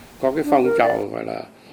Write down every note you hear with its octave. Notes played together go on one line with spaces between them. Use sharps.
D4
A#4
D5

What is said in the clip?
có cái phong trào gọi là